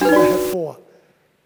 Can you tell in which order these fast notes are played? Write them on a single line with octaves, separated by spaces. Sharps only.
D4 B4 D#4 D5 F#4